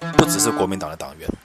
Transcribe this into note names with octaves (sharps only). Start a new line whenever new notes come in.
E3
D3
E3
D3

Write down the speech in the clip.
不只是国民党的党员，